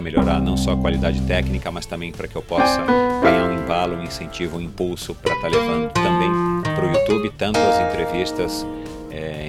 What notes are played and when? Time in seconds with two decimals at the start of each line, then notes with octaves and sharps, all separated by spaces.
0.17 C2 G3 C4
2.58 C4 D5 G5 G#5
2.88 B3
3.22 C4 E4 G4 A4 E5 F5
5.26 B4
5.53 A#3
5.95 F3
6.65 D#3
6.94 C#5
7.10 G#4
7.54 G#2 A#3 D#4 F5 G#5